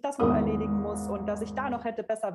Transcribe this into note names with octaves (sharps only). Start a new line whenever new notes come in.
G#1 E2 G#2 A#4 D#6